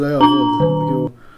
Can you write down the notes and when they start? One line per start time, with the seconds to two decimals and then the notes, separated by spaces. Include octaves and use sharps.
0.21 D4 A#5
0.60 D#3